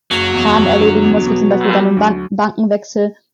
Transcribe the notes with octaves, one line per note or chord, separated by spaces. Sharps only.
F#1 F#3
E2
F#1
D3
E2
B2
B3
G3
D2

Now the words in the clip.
Kram erledigen musst, wie zum Beispiel dann den Ban Bankenwechsel,